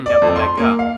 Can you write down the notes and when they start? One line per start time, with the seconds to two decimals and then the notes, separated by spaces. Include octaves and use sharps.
0.06 D5
0.22 F2
0.36 C6
0.57 A#3
0.79 F5